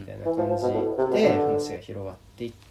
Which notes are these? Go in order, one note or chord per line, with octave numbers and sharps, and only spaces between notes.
E3
F3
F3
B2
A2
C3
B2
D3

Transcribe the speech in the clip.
みたいな感じで話が広がっていっ